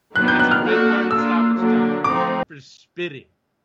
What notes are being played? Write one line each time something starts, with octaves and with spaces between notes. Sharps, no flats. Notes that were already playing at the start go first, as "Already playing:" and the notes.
D#3 F#3 B3 D4 F#6
G6
F#6
F6
A#3 D4 F#4 A4
A#3 D4 F4 E6
D3 F#3 A#3 D4
F3 A3 C4 D#4 D6